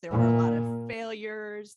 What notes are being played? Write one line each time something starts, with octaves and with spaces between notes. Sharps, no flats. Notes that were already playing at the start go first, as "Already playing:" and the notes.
A#2